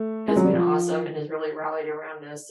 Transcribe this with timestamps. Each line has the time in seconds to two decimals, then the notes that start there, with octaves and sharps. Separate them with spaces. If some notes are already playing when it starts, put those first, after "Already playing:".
Already playing: A3
0.28 G#3
0.36 F#3
0.45 G3
0.53 F3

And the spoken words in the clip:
has been awesome and has really rallied around us.